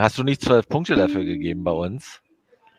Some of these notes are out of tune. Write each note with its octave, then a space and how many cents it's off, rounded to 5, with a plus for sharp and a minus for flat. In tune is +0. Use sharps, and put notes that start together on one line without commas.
D4 -10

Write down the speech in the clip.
Hast du nicht zwölf Punkte dafür gegeben bei uns?